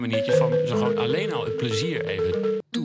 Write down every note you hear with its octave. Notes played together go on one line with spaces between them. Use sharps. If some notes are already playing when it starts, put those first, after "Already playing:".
Already playing: B3
C#5
B4
D#3 C5
B4
G#3 A4
A#4
A4
D#3 A#4
A4
A#4
A4
C4
A#4
A4
A#4
E3 A4
A#4
A4
G3 A#4
A4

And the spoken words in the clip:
maniertjes van zo gewoon alleen al het plezier even toe.